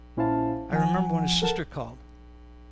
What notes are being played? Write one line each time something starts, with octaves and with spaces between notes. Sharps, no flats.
A#2 C#4 E4 C5 F5 A5
F3 F#5 G#5
A4 A#4 F#5 A5 E7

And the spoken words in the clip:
I remember when his sister called.